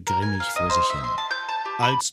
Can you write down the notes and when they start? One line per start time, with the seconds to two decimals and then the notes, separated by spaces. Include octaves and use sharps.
0.07 A#4
0.22 G#5
0.40 F5
0.56 D#5
0.70 C5
0.90 E5
1.04 C6
1.18 A5
1.31 G6
1.49 A5
1.65 G4
1.83 B5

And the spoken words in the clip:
grimmig vor sich hin. Als